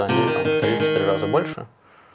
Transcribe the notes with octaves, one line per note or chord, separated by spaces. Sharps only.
C3 F3
D#3
D#3
D#3 G#3
D#3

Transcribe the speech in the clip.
они там в 3-4 раза больше.